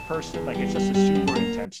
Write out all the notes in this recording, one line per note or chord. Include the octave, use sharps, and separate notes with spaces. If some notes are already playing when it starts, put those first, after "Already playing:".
Already playing: A5
E2
E2
G3
G3
G3
F#2
A5
A#3 A#5